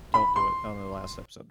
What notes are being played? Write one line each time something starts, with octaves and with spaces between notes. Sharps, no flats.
B5
C6